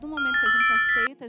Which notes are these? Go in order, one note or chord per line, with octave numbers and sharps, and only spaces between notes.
F6
A6
E6
D7
A6
B6